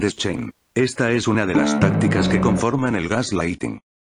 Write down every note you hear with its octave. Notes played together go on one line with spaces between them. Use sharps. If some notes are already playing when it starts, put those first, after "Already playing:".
A3 D4
G#2 D#3 E3 G3
F1 F#3